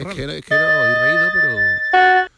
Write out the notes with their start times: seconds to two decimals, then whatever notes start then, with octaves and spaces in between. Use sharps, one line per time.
0.51 D#5 A6
1.94 F#4